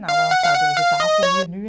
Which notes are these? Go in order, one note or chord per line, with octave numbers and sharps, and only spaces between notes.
F5
F#5
F5
F#5
F5
D#5
C#5